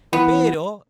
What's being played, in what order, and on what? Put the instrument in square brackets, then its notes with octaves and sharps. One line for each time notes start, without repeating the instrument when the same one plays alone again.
[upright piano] E3 [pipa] B3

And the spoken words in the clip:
Pero